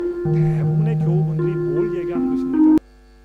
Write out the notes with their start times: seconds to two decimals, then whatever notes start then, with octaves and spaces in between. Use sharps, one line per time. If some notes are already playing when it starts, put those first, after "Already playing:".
Already playing: F4
0.25 D#3
0.64 D#3
1.01 D#3
1.39 F4
1.76 F4
2.15 C4
2.54 D#4